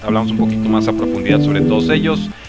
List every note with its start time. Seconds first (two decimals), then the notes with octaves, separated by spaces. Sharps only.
0.09 A2
0.39 A2
0.69 E4
0.99 B3
1.29 D3
1.59 E2
1.89 E1